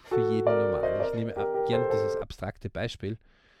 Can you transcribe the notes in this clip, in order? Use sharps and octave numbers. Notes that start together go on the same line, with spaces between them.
F#4 A4
A#4 D5
C5 D#5
A#4 D5
G4 A#4
G4 A#4
A4 C5
A4 C5